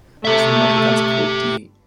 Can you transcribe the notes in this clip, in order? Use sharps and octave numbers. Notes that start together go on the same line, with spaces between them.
A3 G4 E5